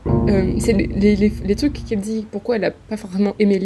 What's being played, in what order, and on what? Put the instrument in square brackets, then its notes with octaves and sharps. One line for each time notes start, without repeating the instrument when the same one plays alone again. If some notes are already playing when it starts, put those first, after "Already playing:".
[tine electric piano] G1 C#2 A#2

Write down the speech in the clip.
euh, c'est les, les, les, trucs qu'elle dit, pourquoi elle a pas forcément aimé le